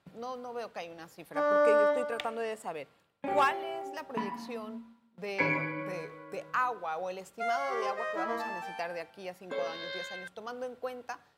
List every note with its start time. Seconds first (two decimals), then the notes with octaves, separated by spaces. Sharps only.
1.35 D4
3.24 C#4 G4
4.17 A#3 B5
5.39 D#3 B4 C#5 G#6 C#7 D7
7.40 F5
7.57 C#5
7.69 G4
7.81 C5
7.96 D#5
8.15 E4
8.27 A#3
8.39 A5
8.62 G5
9.51 C5 C#5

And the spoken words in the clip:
no, no veo que hay una cifra, porque yo estoy tratando de saber cuál es la proyección de, de- de agua o el estimado de agua que vamos a necesitar de aquí a 5 años, 10 años, tomando en cuenta